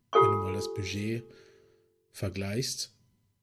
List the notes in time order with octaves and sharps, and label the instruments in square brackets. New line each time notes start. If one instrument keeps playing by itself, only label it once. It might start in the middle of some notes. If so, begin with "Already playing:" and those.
[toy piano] F4 G4 A4 G#5 C#6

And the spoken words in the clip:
wenn du mal das Budget vergleichst,